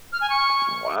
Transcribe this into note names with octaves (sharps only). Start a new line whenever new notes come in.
F6
G#5
C#6